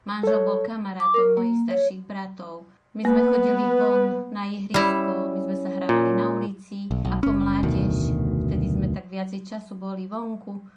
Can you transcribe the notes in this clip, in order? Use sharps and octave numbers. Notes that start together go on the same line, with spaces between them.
A4 C#5
D6
A#4
A#3
C#5
A#3 B3 B4
G3 C#4 E4
A#2
B1
B1
F#1 C#4
F1 D2 B2 D#3